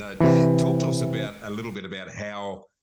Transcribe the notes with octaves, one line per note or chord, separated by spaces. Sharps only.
C3 E3